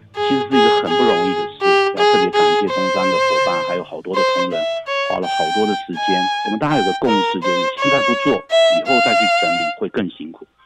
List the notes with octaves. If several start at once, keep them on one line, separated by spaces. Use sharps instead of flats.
G#4
G#4
G#4
G4
G#4
G#4
C5
C5
E5
C#5
G5
G#5
G5
A#4
C5
C#5
E5
F5